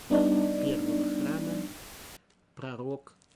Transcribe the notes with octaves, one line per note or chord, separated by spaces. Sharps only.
G3 B3 D4 D#4 D5